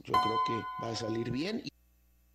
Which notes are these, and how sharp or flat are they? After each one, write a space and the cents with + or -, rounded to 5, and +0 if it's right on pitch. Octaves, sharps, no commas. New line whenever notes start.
F#5 -15 C6 -40